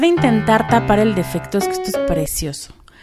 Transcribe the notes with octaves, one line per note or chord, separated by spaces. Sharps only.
D#2
C2
F#4
C#4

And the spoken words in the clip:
de intentar tapar el defecto, es que esto es precioso,